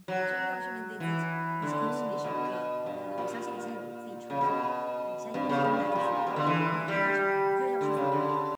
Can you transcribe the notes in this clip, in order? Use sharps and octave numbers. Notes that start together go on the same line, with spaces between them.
F#3
E3
D3
B2
G2
A#2
C#3
B2
G2
C#3
G2
A#2
B2
D3
E3
G3
D3
C#3
D3